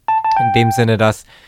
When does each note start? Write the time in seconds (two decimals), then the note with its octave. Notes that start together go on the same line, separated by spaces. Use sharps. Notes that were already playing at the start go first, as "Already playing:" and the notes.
0.08 A5
0.24 A5
0.37 G5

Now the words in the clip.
In dem Sinne, dass,